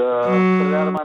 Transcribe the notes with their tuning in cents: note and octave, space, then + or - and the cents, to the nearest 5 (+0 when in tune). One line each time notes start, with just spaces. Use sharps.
F#3 +5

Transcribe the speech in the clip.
uh, put it out of my